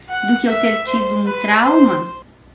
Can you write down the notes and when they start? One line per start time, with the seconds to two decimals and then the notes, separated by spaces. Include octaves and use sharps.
0.09 F#5
0.48 E5
0.86 C5
1.25 B4
1.64 C5